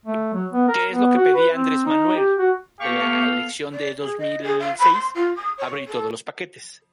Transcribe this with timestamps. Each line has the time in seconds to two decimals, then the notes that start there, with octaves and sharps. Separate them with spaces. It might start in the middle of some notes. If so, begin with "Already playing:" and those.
0.06 A3
0.34 F#3
0.52 B3
0.68 A#4
0.90 B3
1.17 F#4
1.35 B4
1.53 C4
1.86 D#4
2.16 G4
2.39 F#4
2.80 B3 G4 A4 F5 C#6
3.73 D5
4.00 G#4
4.18 D#5
4.43 G#4
4.59 F5
4.79 B5
4.93 C6
5.15 F4
5.36 D#6
5.58 C#5
5.88 A4